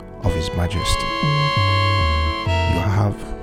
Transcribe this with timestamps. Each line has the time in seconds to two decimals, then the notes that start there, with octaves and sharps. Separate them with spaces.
0.24 B4
0.76 C#5 C6
1.23 D3
1.57 G2
2.01 D#2
2.47 F2 A#4 E5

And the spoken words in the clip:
of His majesty. You have